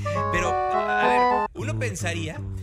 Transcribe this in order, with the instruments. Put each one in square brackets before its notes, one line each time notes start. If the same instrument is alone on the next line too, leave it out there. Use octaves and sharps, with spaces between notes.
[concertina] D5
G#3 C#5
F#4 D5
G#3 E5
F#5
B3 A5
B5
G#3 A5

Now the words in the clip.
Pero, a ver, uno pensaría